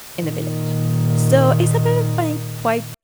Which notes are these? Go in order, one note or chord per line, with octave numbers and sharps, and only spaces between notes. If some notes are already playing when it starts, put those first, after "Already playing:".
A#2 D#3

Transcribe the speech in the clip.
in the village. So Isabella finds quite